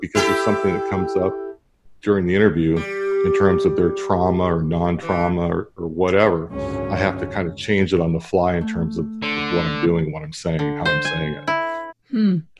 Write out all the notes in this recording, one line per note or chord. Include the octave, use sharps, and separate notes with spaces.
E4 G4 A4
G3
E3
G#1 C#2 F#2 D3 F#3 C#4
A3
D3 C5
D3
C5
G#5
E4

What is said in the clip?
because of something that comes up during the interview in terms of their trauma or non-trauma or, or whatever, I have to kind of change it on the fly in terms of, of what I'm doing, what I'm saying, and how I'm saying it. Hmm,